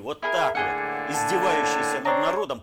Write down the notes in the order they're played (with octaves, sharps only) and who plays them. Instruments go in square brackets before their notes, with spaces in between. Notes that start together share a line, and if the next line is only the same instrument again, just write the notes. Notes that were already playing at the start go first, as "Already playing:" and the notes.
[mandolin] E4 G#4 A#4
[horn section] A2 D3 [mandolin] A#3 G#4 F#5
[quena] A5
[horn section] C4 D4 [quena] C#5 [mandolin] A#5